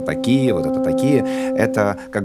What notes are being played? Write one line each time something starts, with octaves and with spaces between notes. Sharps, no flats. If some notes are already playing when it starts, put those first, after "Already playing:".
Already playing: C4
C4